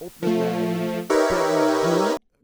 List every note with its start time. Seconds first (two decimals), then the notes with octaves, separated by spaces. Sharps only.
0.22 F3 A3
1.10 D#4 G4 A#4 B4 C#5 E5